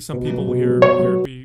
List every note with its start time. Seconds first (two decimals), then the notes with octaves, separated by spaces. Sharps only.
0.13 B2
0.30 F#3 B3
0.48 B2
0.64 F#3 B3
0.82 B2 C#5
0.99 F#3 B3